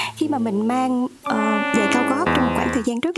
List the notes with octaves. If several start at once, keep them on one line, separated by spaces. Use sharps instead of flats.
A2
C#4 D4 D6
G#2 C#4 E4 C#5
E2 C5 D#5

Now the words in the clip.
Khi mà mình mang ờ, uh, giày cao gót trong một khoảng thời gian rất